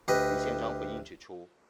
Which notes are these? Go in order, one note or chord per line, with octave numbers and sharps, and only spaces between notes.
D2 G4 B4 D#5 B5